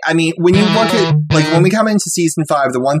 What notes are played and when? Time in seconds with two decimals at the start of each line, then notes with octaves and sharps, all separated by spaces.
0.54 E3
0.61 F#3
0.68 E3
0.76 F#3
0.82 E3
0.89 F#3
0.97 E3
1.31 D#3